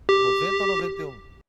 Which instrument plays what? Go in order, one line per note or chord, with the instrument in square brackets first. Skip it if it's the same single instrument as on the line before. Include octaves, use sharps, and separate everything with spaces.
[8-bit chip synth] G4